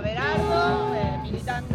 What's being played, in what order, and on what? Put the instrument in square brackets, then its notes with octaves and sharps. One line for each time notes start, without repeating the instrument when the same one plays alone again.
[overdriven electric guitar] B2 [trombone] G#4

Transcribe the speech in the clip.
Berardo, eh, militante